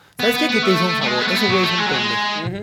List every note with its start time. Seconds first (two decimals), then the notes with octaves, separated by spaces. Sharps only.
0.20 B3
0.34 B3
0.49 B3
0.63 A3
1.02 A3
1.06 G#3
1.21 B3
1.28 A3
1.35 B3
1.50 F#3
1.63 A3
1.78 G#3
1.86 F#3
1.94 G#3